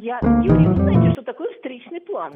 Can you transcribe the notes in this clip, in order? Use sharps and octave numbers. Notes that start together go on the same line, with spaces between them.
D2 G#3 A#3
A#1 D#3 E3
A2 F#3
F2 G3
F2 A#2 E3 A3